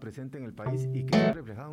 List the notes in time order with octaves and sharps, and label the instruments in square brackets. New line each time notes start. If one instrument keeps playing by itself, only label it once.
[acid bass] C3
[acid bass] E3 [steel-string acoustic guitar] F#3 G#3 A3